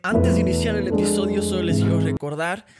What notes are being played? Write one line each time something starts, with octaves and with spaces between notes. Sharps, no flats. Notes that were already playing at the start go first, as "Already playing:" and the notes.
F2 B2 A3 E4 B4
E2
F2 G#3 D4 A4
G#2 C3 E3 G#3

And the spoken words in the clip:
antes de iniciar el episodio, solo les quiero recordar